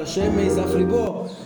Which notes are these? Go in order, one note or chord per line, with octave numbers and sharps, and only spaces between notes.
F2 D#3 F4 G#4
G4 A#4
G4 A#4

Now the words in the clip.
השם יזף ליבו.